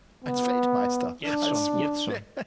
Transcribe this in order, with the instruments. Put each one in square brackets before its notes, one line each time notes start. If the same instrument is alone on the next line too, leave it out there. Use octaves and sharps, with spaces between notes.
[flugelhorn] B3
D4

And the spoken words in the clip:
Als Weltmeister. Jetzt als schon, jetzt schon.